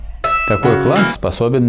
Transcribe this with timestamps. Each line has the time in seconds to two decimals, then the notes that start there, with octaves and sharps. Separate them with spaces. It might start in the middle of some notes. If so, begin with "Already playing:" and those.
0.24 E5
0.63 C#3 F#4
0.96 E3 A#3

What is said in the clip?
такой класс способен